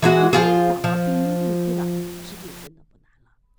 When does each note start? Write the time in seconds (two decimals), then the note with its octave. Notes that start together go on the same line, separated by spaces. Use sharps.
0.02 E3 G#3 F#4
0.33 F3 F4 G#4
0.84 F3